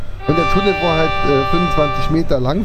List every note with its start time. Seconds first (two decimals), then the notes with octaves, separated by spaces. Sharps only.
0.24 G4 D5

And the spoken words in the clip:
und der Tunnel war halt äh, 25 Meter lang,